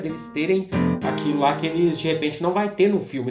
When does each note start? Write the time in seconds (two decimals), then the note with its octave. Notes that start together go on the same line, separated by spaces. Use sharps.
0.09 A#3
0.72 F2 C3 F3 A3 B3 D4
1.01 D#3 G#3 G4 A#4